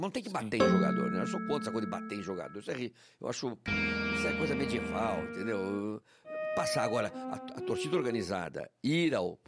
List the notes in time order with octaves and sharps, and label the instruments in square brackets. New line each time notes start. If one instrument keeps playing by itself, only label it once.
[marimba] F#3 G4 [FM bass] A3 [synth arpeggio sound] C4 [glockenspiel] E6 G#6 C#7
[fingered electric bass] E2 G#2 [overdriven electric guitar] A#3
[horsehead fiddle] D#5
C4
F#4